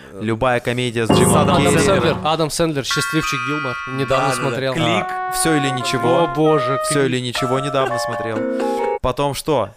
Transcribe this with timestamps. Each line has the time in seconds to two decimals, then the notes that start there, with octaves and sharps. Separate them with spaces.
1.09 D#2 G#2 F#3 F7
2.91 C#6 F6 G6 A6 B6
3.23 D#6 D7 D#7
4.12 D6 D#6 B6
4.97 F#4
5.79 F4
6.45 D#5
7.36 D#5 F5 D6 E6
7.89 D5 F5 G#5 C6 C#6 A6
8.35 A#3 C4 E4 A#4 C5
8.60 G4 A#4 G#5
8.78 G#4 B4 C5 A#5 C#7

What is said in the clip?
любая комедия с С Джимом Адамом Адам Керри. Сэндлер, Адам Сэндлер, счастливчик Гилмор. Недавно Да-да-да. смотрел. Клик. Все или О ничего. боже, Все или ничего недавно смотрел. Потом что?